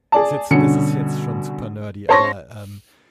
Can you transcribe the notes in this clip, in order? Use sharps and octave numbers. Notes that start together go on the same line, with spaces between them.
G#4 D5 A5
G2 B2 D3 C#4 C#7
C5 C#5 A5 C6 C#6 A#6